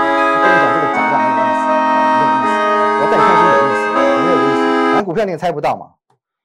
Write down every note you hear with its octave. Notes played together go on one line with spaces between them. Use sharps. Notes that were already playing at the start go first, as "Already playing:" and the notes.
Already playing: C#4 E4 G#4
G#5
C5
A4
A3 C4 D#4 F#5
D#5
E5
D#5
D#5
A3 D#4 G#4
A4
C#5
C5
C4 E4 G#4 C#5